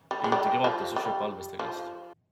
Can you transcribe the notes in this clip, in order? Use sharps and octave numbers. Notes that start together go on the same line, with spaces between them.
G3
G#3
G3
F3
G3
F3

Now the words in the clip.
det är inte gratis att köpa Alvesta glass.